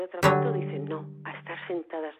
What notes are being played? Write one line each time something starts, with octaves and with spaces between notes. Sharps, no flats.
D3 F#3 G3